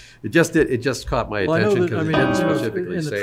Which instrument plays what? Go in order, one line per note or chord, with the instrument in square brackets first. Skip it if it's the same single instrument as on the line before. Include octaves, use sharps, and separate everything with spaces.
[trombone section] G3 C#4 [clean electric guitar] D#4 E4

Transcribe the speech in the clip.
it just did, it just caught my Well, attention that- I because it mean, didn't you know, specifically In the it.